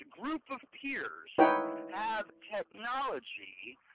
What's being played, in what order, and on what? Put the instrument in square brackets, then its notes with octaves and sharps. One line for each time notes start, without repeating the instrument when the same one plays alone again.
[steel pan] D#4 E4 B4 C#5 F#5 G5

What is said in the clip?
group of peers have technology